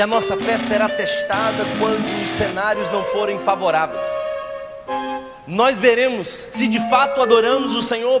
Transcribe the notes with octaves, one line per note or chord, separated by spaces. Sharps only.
G4
A#3 C4 C#5
D5
A#2 D#3 C4 D#4 C5 G#5
G#3 A3 C4 D#4
F#3 B3 E4 F5 F#5
A#4 C5 C#5 E5
C4 F4
C#5 D#5
C4 G4 C5 G#5
A3
F5
C#5
A4
C#4
A#3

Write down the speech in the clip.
a nossa fé será testada quando os cenários não forem favoráveis nós veremos se de fato adoramos o Senhor